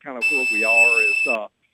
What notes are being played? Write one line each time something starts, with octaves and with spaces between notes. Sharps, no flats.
E7